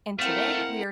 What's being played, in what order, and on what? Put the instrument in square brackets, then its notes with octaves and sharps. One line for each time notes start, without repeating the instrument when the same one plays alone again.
[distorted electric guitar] A3 [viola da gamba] C4 E4 [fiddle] A#4 F#5 [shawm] F5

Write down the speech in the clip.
and today we are